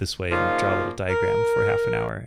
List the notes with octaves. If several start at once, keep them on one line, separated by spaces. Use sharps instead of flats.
A#2 C#3 F3 A#3 D#4 F4
A#4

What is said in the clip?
this way and draw a little diagram for half an hour.